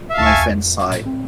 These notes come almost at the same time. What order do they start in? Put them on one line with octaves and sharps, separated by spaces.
E5 F5 A5 C#6 G#5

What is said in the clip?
my fan side